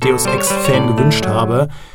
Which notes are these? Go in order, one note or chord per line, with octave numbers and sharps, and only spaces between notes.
B2 A4
G3 C5
C#5
G3 B4
C5
C#5
A2 D5
A3
F#3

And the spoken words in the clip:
Deus Ex-Fan gewünscht habe.